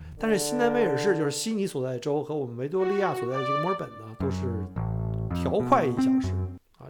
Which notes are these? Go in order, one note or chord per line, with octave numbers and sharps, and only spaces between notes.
D3
F#4
D5
F#2
A1
F2
B2
C4
F#2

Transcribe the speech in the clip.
但是新南威尔士，就是悉尼所在州和我们维多利亚所在的这个墨尔本呢，都是调快一小时啊。